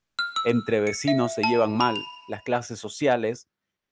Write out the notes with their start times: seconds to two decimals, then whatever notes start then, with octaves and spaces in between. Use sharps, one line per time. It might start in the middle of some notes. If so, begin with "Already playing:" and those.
0.19 F6
0.36 E6
0.87 C#7
1.08 E5
1.43 A5
1.81 B5
1.96 F7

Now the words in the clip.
entre vecinos se llevan mal, las clases sociales,